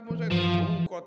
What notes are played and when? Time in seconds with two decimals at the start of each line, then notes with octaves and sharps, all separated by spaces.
0.10 E3
0.31 G2 F3
0.54 E3